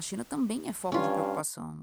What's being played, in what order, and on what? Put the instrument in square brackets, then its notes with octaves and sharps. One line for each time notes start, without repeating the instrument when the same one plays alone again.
[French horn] G2 [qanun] C#4 F4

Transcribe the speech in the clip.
China também é foco de preocupação.